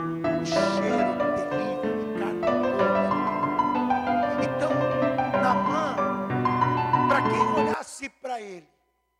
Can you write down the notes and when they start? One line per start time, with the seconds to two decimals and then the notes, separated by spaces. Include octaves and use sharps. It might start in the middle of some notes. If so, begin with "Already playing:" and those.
Already playing: E3 D6
0.24 E3 E5
0.52 E5
0.56 G3 D5
0.77 D5
0.87 B3 F5
0.98 E5
1.20 D3 D5
1.51 D3 C5
1.83 A3
2.15 F3
2.43 E5
2.47 B3 D5
2.63 C5
2.79 G3 D5
2.95 E5
3.10 D3 C6
3.27 C6
3.42 D3 C6
3.59 B5
3.75 B3 A5
3.90 G5
4.07 B3 F5
4.23 D5
4.38 C3 C5
4.70 C3 D5
4.81 C5
4.91 D5
5.02 C4 E5
5.18 G5
5.34 G3 C6
5.50 B5
5.65 D3 C6
5.98 G3 D6
6.30 B2
6.45 C6
6.61 B2 B5
6.77 A5
6.93 B2 B5
7.09 C6
7.25 A3 C6
7.40 B5
7.57 A3 A5